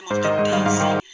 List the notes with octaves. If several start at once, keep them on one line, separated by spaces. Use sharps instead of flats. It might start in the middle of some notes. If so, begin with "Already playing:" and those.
G#2 C5
D#3 D#5
G#2 D#5
G3 F5
G#2 F5
D#3 G5